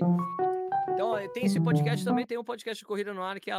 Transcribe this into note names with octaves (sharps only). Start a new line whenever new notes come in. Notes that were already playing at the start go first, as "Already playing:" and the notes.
F3
C#6
F#4
G5
F#4
B4
G3
E3
D3
F#3
B3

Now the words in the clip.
aí. Então, tem esse podcast também, tem um podcast de Corrida no Ar, que é a